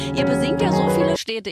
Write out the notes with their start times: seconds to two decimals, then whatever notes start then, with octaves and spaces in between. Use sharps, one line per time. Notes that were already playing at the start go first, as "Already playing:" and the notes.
Already playing: D#2 C#3 F#3 C#4
0.17 D#2 C#3 F#3 C#4
0.60 F#2 D#3 F#3 D#4
0.73 G#4
0.87 B4
1.00 C#5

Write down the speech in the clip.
Ihr besingt ja so viele Städte.